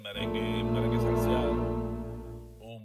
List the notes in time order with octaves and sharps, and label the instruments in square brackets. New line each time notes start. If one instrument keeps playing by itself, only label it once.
[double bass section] A#1 A#2 A3